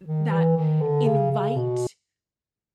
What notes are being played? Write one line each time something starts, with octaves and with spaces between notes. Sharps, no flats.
D#3
E3
D#3
D3
C#3
C#3
B2